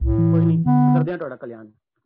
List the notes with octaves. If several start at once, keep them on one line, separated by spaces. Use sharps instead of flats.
C2 A2
E3
D3 B3